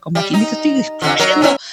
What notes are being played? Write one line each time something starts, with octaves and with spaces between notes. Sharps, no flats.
G3
D#4
F2 D3 F3
F#3 A#4
A2 C#4 E4